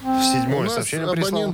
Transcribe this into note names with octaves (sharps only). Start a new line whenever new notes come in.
C4